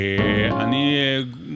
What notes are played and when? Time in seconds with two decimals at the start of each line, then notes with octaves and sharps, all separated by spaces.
0.18 B1 G#2 A3 C#5
0.51 C#4 F4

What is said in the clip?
אני